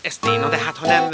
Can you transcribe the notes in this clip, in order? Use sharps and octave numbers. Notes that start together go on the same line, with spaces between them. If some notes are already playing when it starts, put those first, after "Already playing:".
A2 A#3 C#6 E6
B3 C4 F#4 E5 G5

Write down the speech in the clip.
ez tény. Na de hát, ha nem